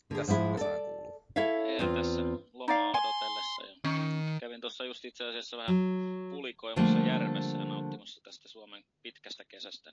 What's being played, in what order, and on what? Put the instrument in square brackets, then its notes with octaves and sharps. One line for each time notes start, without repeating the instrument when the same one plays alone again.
[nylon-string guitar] D3 G#4
G#2 F3 G#3 E4
A4 D5
E4 A4 C#5 E5 F5
E2 C4 F4
[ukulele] D#4 D5 F5
[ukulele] G#5 [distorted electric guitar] C6
[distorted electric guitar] D#3 [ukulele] C#4
[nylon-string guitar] F#3
D3 F3 G3 A3 A#3